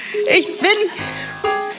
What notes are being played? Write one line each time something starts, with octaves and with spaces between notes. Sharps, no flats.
G#4
G#1
G#4 G5 D6 F7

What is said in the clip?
ich bin,